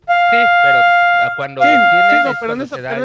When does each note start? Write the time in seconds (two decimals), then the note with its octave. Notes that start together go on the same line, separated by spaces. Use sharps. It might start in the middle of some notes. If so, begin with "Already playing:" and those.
0.09 F5
1.61 F5